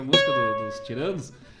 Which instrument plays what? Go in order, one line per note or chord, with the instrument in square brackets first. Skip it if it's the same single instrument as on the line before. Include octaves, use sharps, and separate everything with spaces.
[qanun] C#5